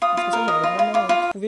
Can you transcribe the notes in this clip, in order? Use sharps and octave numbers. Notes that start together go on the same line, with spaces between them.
F4 D#6
F4
A#4
D#5
F4
F4
F4 D6
F4